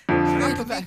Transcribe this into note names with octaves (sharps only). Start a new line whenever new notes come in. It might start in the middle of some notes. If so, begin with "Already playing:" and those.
F2 D3 F3